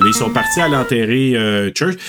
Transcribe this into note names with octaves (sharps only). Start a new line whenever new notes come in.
E6
A#3
A5
B5
A#4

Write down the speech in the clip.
Là, ils sont partis à l'enterrer euh, Church.